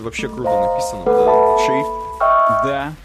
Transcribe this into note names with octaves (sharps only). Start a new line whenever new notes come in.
A3
C5 D#5 F5 A#5
A3 A4 B4 F#5
A4 E5 A5 B5
B5
D#5 E5 G5 C#6 E6 F6